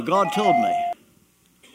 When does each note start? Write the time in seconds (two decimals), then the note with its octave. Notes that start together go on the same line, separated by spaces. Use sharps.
0.15 E5
0.25 G#5
0.34 F#5
0.44 F5